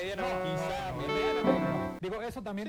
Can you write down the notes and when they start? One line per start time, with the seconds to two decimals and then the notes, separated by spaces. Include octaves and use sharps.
0.18 F#3
0.92 D4 F#4
1.08 A4
1.44 F#3 C4 E4